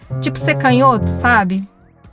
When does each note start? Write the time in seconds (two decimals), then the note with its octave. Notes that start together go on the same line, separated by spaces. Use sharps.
0.10 C3
0.40 C#3
0.69 C3
0.96 F2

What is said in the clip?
Tipo ser canhoto, sabe?